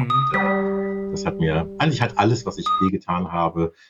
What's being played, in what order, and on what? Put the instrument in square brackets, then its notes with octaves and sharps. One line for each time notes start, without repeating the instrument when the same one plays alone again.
[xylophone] D#6
[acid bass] G3 [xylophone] B6
[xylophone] D#6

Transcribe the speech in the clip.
Und äh, das hat mir, eigentlich hat alles, was ich je getan habe,